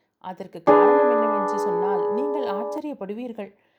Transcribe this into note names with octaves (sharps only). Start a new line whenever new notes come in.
D4 G#4 B4 D5